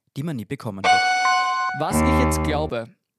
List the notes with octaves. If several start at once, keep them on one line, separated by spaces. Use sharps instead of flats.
F#5
D#2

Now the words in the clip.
die man nie bekommen wird. Was ich jetzt glaube,